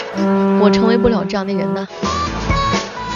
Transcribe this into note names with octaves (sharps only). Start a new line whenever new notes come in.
G3
G3